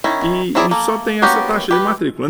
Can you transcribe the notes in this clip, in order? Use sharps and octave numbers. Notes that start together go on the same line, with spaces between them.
D#3 C#4 E4
F#3 C4 E4 G#4 D5
A#3 A4
A#3 B3 C#4 F#4 G4
G4 B4